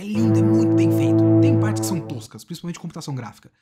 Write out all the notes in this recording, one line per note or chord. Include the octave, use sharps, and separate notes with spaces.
A2 E3